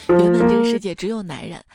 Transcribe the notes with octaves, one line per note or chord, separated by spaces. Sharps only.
F3
A#3